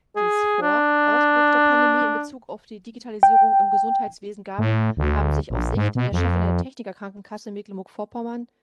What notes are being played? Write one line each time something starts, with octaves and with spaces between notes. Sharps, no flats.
G#4
D4
G5
A2
D2
A#1
G#2
B2
F2